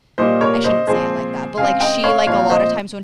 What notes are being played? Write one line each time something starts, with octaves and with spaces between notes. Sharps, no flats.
A#2 G3 A#3 C5 D#5
A#4 C#5
C5 D#5
A#2 F3 G#3 C4 G#4 C5
C#3 G#3 C4 F5 G#5
D#5 G5
C#5 F5
A#2 F3 C4 C#5 F5
C5 D#5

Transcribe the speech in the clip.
I shouldn't say it like that, but like she like a lot of times when